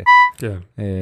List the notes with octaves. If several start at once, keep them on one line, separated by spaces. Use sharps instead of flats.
B5